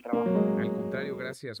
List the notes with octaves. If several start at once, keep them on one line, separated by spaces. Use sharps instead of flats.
A#3
F#3
G#3